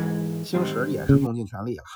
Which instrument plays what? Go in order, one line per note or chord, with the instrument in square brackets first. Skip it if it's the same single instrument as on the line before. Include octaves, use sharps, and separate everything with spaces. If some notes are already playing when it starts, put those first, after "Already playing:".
Already playing: [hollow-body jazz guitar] G#2 E3 G#3
G#2 D#3 G3 C4
[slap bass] C#3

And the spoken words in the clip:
星矢也是用尽全力了。